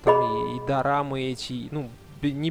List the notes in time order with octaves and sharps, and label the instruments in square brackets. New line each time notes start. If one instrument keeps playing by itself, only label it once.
[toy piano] G#4 D#5 B5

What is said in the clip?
там и, и дорамы эти, ну, не